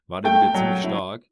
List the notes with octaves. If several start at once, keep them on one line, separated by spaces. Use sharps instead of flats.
A3 G5
F#3
E4